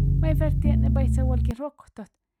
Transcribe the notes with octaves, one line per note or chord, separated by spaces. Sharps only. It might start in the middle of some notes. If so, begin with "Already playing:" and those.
Already playing: F#1 E2 C#3
C#2 B2 A3